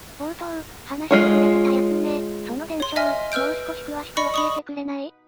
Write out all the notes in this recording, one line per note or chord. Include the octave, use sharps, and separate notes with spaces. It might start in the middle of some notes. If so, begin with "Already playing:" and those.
G#3 F4 C#5
C#5 C6
D#5 E5 G#5 F6
B4 E6 F6 G6 D7
D5 D#5 B5 C#6 C#7
B5 C#6 D#6